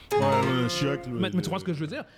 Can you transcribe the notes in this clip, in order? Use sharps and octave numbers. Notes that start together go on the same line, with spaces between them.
G#4
D#4
A#4
F3